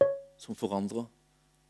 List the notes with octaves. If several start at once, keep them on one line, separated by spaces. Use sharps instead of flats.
C#5